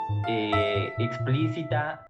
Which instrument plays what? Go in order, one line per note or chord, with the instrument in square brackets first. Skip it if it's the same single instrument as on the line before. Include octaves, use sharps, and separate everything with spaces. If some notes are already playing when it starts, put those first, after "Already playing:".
Already playing: [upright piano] A5
[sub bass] G#2
[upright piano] F5
[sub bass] G2 [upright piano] E5
[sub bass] G#2
A2
A#2
B2
A#2
A#2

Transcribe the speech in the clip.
eh, explícita.